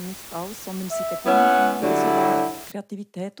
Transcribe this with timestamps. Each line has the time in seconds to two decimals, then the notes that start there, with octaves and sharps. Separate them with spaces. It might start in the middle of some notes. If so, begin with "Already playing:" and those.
0.91 E5
1.26 B3 C#4 E4 F#5
1.82 D3 F#3 G3 E4